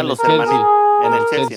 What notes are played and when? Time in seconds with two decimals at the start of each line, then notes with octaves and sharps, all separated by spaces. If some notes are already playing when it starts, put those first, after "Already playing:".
0.19 A#4
0.47 G#4
1.04 A#4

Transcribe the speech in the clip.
en los hermanitos. En En el el Chelsea,